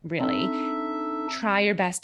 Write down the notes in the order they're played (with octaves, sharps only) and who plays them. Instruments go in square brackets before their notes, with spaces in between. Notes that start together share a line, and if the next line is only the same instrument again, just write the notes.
[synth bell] C4 [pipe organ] D4 D#4 A4 [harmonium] E5